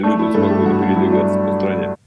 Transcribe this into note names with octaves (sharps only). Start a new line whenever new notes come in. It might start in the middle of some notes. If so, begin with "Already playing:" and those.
A3 D4
E4
G2 A4
G4
G2 F#4
F#4
F#3 E4
D4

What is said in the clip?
людям спокойно передвигаться по стране.